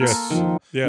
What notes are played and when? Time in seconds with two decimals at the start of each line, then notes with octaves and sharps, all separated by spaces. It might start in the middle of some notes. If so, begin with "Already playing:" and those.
Already playing: A#3 F4 A4
0.30 D#3 F3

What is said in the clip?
yes. Yeah.